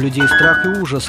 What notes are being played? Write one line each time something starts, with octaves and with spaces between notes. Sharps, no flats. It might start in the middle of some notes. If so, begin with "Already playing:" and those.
F#6
G#6
F#6